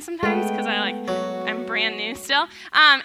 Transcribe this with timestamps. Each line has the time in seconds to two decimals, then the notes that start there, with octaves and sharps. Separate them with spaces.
0.23 G#3 A3 B3 G5
1.08 F#3 F#4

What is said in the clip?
sometimes because I like I'm brand new still. Um,